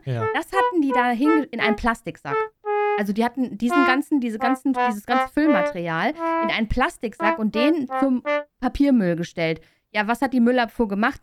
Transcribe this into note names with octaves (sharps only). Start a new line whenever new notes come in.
A4
B4
B4
A4
G#4
A4
G#4
F4
C4
B3
C4
D4
E4
E4
D4
C4
D4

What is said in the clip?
Ja. Das hatten die da in einen Plastiksack. Also die hatten diesen ganzen, diese ganzen, dieses ganze Füllmaterial in einen Plastiksack und den zum Papiermüll gestellt. Ja, was hat die Müllabfuhr gemacht?